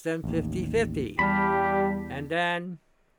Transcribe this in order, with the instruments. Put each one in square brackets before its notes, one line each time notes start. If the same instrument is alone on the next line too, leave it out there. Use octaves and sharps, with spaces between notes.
[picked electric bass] A1 D#2
[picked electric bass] E2 [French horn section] G3 [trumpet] G4 [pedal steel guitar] F5 A5 B5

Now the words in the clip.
them 50 50. And then